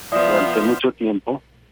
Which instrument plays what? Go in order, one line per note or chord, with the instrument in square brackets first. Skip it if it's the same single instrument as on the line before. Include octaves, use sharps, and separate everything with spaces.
[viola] F3 B3 [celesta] D5 E5 D#6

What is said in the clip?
durante mucho tiempo